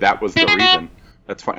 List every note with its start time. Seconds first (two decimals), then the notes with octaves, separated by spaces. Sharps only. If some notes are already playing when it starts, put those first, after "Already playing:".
0.37 E4
0.48 G#4
0.60 F#4